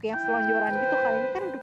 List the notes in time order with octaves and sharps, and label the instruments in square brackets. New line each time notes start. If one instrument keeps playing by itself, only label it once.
[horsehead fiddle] E4 [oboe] G5
[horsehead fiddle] B4 C5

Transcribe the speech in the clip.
yang selonjoran gitu kan ini kan duduk